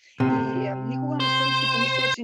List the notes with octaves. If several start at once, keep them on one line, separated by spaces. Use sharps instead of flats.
C3
C5